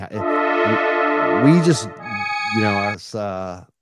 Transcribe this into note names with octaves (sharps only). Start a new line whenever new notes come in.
D4 F4 A4 D#5 E5
G#5 D#6 C#7